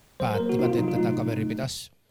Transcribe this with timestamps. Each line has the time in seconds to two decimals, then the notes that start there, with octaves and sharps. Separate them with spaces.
0.20 F#3 C5
0.34 A#4
0.40 A#3
0.49 F#4
0.59 C3 D#4 F4
0.78 F#3 D#4
0.88 F4
0.96 A3 D#4
1.18 C3
1.37 A3